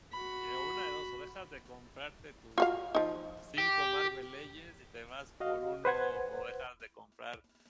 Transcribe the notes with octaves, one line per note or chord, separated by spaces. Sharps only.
F#4 B5
F4 F#4 F5
F3 D#4
G4
F#4 D#5 F5
B4 C5 F#5 G#6